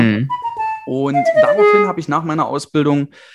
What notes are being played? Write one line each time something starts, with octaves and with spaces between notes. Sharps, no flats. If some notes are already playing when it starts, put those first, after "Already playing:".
B5
A#5
A5
F5
E5
D#5
D5
G#4